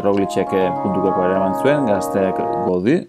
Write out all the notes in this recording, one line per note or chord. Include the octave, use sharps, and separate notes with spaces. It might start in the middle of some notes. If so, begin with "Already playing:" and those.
Already playing: F4
G#3 D#4
C#4
C#3
D#4
G#3 C#4
D#4
A#2
A#2 D#4
F4
D#4
A#2